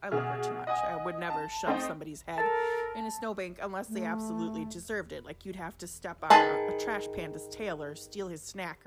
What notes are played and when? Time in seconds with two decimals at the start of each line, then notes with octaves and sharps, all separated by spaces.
0.11 B2 G#4 E5 F6
0.67 D#5 F#5 G#5 D#6
1.30 A5
1.67 A3 C4 D#4 C5 D#5 G5
2.38 A4 A#4 A5
3.89 A3
6.30 D#3 G#4 B4 A5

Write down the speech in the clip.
I love her too much. I would never shove somebody's head in a snowbank unless they absolutely deserved it. Like you'd have to step on a, a trash panda's tail or steal his snack